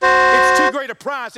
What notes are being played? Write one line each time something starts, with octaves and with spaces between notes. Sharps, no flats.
F#4 C5